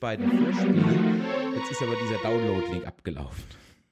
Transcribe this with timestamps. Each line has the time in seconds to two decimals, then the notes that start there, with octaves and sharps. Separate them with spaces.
0.16 F#3 G3 A#3 B3
0.70 D#3 F3 A3 F4 F#4
1.16 C4 A4 C5 C#5
1.49 B4 A#5 C#6
2.19 F4 A#4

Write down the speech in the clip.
beiden vorspielen. Jetzt ist aber dieser Download-Link abgelaufen.